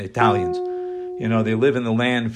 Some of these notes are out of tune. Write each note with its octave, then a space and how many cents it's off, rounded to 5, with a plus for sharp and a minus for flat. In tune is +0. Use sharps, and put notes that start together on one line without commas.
F#4 -40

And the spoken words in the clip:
Italians. You know, they live in the land